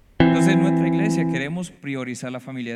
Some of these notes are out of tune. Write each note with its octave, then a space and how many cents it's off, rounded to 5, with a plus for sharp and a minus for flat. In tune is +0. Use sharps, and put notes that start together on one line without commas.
E3 +10 C4 +0